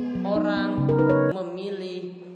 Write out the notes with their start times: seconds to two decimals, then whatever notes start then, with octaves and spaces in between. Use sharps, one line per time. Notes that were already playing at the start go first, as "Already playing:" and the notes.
Already playing: B3
0.15 F#3
0.36 D#4
0.57 B3
0.78 C#3
0.89 A#4
0.99 D#4 B4
1.09 C#5